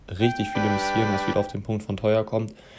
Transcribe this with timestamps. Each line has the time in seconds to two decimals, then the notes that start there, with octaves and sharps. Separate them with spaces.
0.21 G5
0.55 G3 D4 B4